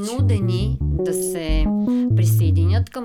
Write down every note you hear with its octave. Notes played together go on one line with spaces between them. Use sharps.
G2
A#2
C2
D2
F#3
F#1
G#3
B3
A2
F#2